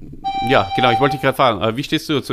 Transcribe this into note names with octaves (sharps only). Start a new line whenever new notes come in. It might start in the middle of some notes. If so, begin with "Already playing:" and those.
G5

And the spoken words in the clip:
ja, genau, ich wollte dich gerade fragen, äh, wie stehst du dazu?